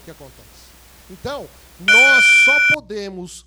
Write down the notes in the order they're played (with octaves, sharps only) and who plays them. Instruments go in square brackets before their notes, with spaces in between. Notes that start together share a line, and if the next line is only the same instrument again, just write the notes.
[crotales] F#6 D7 G7